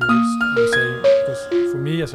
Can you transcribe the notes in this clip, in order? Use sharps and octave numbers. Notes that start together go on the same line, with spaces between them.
F6
A#3 D#6
F6
A#4
G#6
C#5
F4